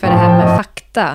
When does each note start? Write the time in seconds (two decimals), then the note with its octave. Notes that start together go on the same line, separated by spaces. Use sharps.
0.04 A2 F3 G5
0.17 A5
0.29 G5
0.41 A2 D#5